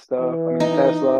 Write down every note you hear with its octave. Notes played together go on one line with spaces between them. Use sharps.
E3
D#4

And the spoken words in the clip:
stuff. I mean, Tesla,